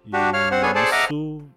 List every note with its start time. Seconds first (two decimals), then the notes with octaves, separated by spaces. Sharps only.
0.13 D4 F#4 G4
0.33 C#5 F5 F6
0.51 C4 C5 F#5
0.63 B3 D4 G#4 A4 C#5 G#5
0.75 G#4 A4 C5 D5 A5
0.92 D#5 E5 F#5 A#5 D6 F6